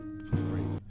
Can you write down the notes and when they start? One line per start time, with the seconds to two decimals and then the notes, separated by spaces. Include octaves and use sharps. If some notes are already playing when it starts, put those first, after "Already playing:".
Already playing: D#4
0.32 G2 D#3 A#3 D4